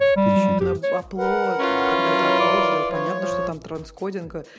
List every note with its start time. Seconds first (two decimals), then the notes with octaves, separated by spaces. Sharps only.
0.01 C#5
0.17 G3
0.61 G4
0.83 C#5
1.18 A#4 B4 F#5
1.59 C#4 E4 F4
2.04 F#3 A#4
2.40 D5
2.91 F3 C#5
3.20 F3